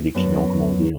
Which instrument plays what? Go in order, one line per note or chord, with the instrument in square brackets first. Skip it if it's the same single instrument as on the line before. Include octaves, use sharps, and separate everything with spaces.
[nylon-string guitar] F#2 F#3 B3 D4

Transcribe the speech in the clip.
les clients, comment on faisait